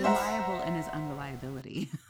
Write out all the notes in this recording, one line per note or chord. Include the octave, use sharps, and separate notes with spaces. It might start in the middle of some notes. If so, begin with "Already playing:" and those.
C5 E5 F#5 A#5